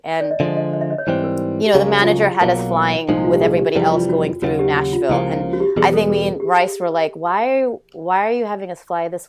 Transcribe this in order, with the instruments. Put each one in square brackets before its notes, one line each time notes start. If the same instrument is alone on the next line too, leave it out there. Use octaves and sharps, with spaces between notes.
[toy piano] D5
D#5
[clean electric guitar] D3 F3 G#3 [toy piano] E5
[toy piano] D#5
D#5
E5
D#5
C#5
[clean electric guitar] G#2 E3 G3 C4 [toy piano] C5
[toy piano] A#4
G4
[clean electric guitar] C#2 C#3 F#3 A#3 C#4 [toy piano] G#4
[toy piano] G#4
F4
E4
[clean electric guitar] B1 B2 F#3 A#3
[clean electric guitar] C2 A#2 F3 G#3 [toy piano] D#4
[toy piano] E4
F4
G4
G#4
G4
[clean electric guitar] F2 C3 E3 G3 [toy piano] E4
[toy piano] F4
F#4
[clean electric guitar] D#2 C#3 F#3 [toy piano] F#4
[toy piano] G4
F#4
F4
[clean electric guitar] C#2 C#3 F3 A#3 [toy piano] E4
[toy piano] F#4
G4
[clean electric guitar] E2 B2 G3 [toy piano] G#4
[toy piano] A4
G#4
G4